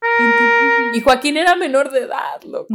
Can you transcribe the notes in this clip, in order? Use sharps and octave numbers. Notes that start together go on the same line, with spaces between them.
A#4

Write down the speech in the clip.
Entendible. Y Joaquín era menor de edad, loco.